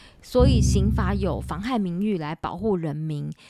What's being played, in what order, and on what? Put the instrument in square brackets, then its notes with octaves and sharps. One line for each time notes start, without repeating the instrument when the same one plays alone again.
[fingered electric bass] C#2 F#2 B2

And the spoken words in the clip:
所以刑法有妨害名誉来保护人民。